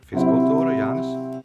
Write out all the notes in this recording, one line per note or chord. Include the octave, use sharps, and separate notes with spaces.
C3 F#3 C4 E4